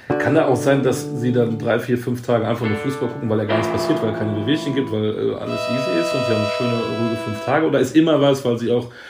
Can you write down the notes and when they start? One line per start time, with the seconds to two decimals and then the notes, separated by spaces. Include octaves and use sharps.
0.10 D3 F#4
2.64 D3 A4
3.49 E3 A3 E4 F4 A#4 B4
5.46 B4 D#5 E5
6.77 E4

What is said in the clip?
Kann da auch sein, dass sie dann drei, vier, fünf Tage einfach nur Fußball gucken, weil ja gar nichts passiert, weil keine Wehwehchen gibt, weil äh, alles easy ist und sie haben schöne, ruhige fünf Tage? Oder ist immer was, weil sie auch